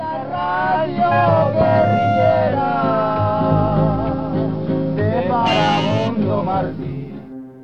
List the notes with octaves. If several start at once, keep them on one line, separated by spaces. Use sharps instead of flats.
A2 G#5
D#3 E3 F#3 D5
G#2 F#3 B3 F5
G#1
B2 F3 G#3 D#4 A#5